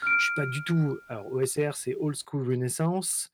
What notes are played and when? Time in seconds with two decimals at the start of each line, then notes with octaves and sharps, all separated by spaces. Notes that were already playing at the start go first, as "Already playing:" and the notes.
0.02 F6 D7